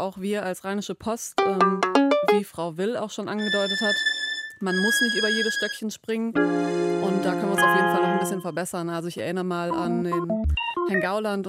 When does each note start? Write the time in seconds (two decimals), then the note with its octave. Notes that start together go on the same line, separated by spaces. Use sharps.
1.38 G4
1.61 G3
1.83 F#3
1.95 C#4
2.11 D5
2.28 G#4
3.42 A6
4.74 G#6
6.35 F3 D4 F4 G#4
7.58 G#4 C6 G#6 G7
9.70 E4
9.85 A#3
10.12 F4
10.30 A3
10.44 D2
10.57 A#5
10.77 F4
10.94 D#5